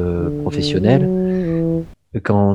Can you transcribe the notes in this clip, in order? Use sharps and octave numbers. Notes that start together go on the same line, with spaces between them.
D3
D3
F#3
E3